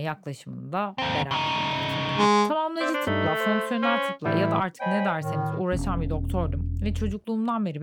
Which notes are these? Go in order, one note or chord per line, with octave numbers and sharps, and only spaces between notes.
D#2 C4
C#3 D#4
G#3
C4 D5 E5
D4 C5
G2 A3 D#4
C5
C#4
A2 E3 G3 E4
C5 C#5 D#5 G5 G#5 B5
A2 D#3
E1 C#4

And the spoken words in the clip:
yaklaşımını da beraberinde getirdi. Tamamlayıcı tıpla, fonksiyonel tıpla ya da artık ne derseniz uğraşan bir doktordum ve çocukluğumdan beri